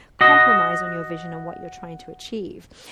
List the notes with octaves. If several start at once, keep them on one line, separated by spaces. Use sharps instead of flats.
F#4 D#5